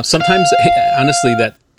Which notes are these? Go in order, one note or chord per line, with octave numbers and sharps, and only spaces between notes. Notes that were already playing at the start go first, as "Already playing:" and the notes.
F5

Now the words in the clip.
sometimes, honestly, that